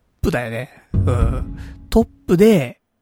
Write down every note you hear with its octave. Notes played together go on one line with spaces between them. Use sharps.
F#2
C#4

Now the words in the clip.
プだよね。うん。トップで、